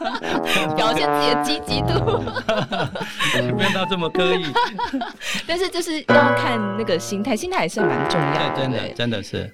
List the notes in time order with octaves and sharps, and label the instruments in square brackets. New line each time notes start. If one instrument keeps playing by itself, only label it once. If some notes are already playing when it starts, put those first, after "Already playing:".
[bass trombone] E2
[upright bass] C#2 [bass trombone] D#3
[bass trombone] D3
[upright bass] B1 E2 [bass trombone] G#2
[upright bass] G#1 [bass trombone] E2
[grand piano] B2
G#3
E7
A5
F#4
[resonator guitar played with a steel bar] A#2 B4 C#5
[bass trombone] D#2 [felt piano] F4 G#4 F#6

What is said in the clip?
表现自己的积极度，不用到这么刻意。但是就是要看那个心态，心态还是还蛮重要的，真的真的是。